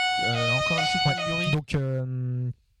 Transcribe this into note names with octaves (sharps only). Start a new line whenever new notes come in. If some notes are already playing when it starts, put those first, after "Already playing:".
Already playing: F#5
D#5
F#5
D#5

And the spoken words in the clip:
Euh, encore une petite Ouais. Yuri. Donc euh,